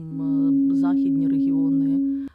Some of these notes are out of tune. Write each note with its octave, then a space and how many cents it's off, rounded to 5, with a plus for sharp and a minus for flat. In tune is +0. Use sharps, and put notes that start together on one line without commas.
C#4 -15